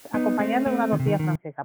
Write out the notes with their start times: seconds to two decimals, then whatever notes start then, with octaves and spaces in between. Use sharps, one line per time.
0.14 B3 D#4
0.39 A3 C4
0.66 A3 C4
0.92 D#3
1.00 C3
1.07 D#3
1.19 D#3